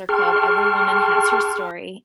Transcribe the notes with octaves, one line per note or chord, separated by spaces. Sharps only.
G#4 G5 A5 C6 C#6 F6